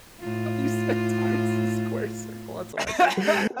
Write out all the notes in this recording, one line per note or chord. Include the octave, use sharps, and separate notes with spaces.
A2 F4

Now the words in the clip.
you said time is a square circle. That's what I said.